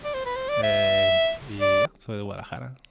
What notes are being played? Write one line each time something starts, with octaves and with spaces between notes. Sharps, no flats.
D5
C5
B4
C5
D5
E5
D5